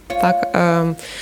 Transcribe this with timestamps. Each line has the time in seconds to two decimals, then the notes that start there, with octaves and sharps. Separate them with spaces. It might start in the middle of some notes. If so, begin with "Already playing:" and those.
0.10 F4 C#5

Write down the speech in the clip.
Так ем,